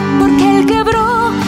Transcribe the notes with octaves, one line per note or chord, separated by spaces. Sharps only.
C#4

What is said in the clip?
porque Él quebró